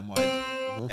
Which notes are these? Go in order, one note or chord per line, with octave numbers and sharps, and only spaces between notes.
C4